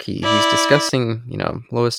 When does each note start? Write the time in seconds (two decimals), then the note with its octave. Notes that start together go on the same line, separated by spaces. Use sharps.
0.23 E4 D5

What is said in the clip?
He, he's discussing, you know, Lois.